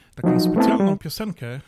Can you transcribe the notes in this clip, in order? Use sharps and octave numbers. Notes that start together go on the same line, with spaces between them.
F3 F#3 D#4 F#4
A3 B3 C4 E4 A5
G3